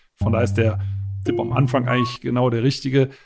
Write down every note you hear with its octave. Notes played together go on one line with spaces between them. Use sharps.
G2
F4
B2
C#6